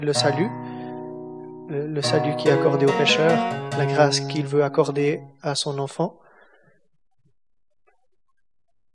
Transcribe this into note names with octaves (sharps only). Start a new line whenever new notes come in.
B2 D#3
B2 D#3
C#3 E3
F#3 A#3
G#3 B3
F#3 A#3
C#3
C#3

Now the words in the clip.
le salut, le, salut qui est accordé aux pécheurs, la grâce qu'il veut accorder à son enfant.